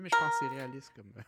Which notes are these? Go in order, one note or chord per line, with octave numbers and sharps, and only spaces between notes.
A#4